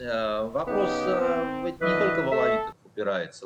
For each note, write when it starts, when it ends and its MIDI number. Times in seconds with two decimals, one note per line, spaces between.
0.67 1.15 49
0.67 1.48 59
0.67 1.15 63
0.67 1.15 67
1.18 1.69 60
1.82 2.14 32
1.82 2.14 50
1.82 2.29 52
1.82 2.24 71
1.82 2.14 75
2.32 2.57 57
2.32 2.64 69
2.32 2.58 76